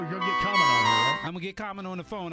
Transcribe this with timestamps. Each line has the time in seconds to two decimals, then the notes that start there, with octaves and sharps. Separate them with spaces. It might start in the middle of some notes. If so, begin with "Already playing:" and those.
Already playing: B3 D#4 F#4
0.21 B5 C#6
0.53 G3 B3 E4 G4 B5 C#6
0.85 A#5 C6